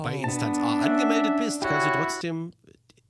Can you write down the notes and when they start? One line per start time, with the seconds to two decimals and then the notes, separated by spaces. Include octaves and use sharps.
0.24 B3 D4 A5
0.81 C#4 E5 F#5
1.62 E4 F#4 G4 C#5